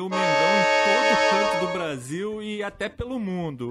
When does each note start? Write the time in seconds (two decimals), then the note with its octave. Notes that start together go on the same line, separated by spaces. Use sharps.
0.13 D#4 A4 C#5